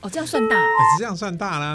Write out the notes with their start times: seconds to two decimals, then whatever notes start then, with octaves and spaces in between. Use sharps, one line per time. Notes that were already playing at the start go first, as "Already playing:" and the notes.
0.35 A4
0.51 A#5 A#6
0.75 A5 C6